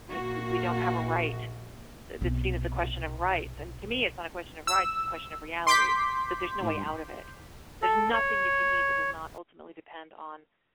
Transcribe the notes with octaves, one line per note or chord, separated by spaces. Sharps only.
A#1 A#2 A#3 F#4
B1 C3
E6
C6 D6 G6 B6
A4
C#5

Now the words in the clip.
That we- don't have a right. That- That's seen as a question of rights. And to me, it's not a question of rights; it's a question of reality. That there's no way Mhm. out of it. There's nothing you can eat that does not ultimately depend on